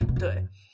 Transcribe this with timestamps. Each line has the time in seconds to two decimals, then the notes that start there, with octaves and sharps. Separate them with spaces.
0.01 A2
0.09 B2
0.16 F#2